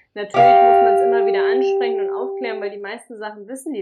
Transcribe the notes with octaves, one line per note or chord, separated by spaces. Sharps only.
G4 F5